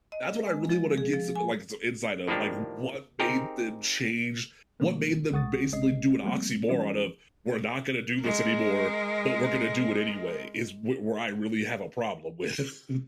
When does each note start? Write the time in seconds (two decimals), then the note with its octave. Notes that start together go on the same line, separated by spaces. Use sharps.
0.12 D#5
0.47 G#3
0.69 F3
0.98 G#4
1.14 F3
1.36 G#5
2.27 A2 D#3 F3 A#3 D4 G4
3.20 C4 D#4 G4 G#4 A#4
4.80 B2 D#3 F3 G3 A3 A#3
5.32 C2 G#3 F#5 C#6 D#6 A6
5.72 G#1 G#3 C#4 D#5 C7
6.23 F3 G3 A3 A#3 C4
6.69 E3 G3 C#4 F4
8.20 G#3 A#4